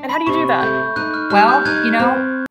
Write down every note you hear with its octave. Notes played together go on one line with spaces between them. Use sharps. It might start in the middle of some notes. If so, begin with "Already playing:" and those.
Already playing: D4
B5
C3 C#6
A3 G6
D#4 F#6
F6
G3 F6
G6
D#4 F#6 G#6
C4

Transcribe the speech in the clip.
And how do you do that? Well, you know,